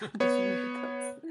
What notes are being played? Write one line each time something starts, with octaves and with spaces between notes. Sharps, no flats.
B3 C#5